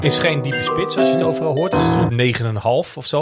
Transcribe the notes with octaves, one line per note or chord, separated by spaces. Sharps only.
D#3 F#3 B3
B3 G6 C7 F7
G4 A#4 C6 D6
C4 G4 C5 E5 F5 B5
D5
E1 E3 B4 C6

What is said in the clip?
is geen diepe spits als je het Nee. overal hoort. Het is een soort 9,5 of zo.